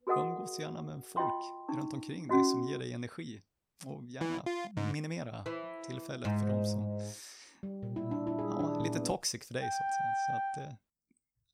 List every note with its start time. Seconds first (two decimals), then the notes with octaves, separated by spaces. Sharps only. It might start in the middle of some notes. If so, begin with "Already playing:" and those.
0.07 F#4 G#4 A#4 D#5 F#5 D#6
1.16 F4 D#5 G5 C6 D6
1.68 D4 D#4 C#6
2.29 C#4 E4 F#4 D#5
4.21 E3
4.46 F4
4.77 G#2
5.46 E3
6.25 G#2
7.63 G3
7.83 A#2
7.96 E4
8.11 D4
8.27 E4
8.39 G#4
8.59 D4
8.79 A#2
8.94 B3
9.62 G5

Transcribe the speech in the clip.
Umgås gärna med folk runt omkring dig som ger dig energi. Och gärna minimera tillfället för de som eh, ja, lite toxic för dig, så att säga. Så att eh,